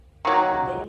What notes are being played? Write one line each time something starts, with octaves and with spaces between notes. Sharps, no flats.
D#3 F#3 A#3